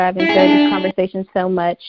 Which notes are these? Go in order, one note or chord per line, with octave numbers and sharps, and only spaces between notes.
E4
G#4
D4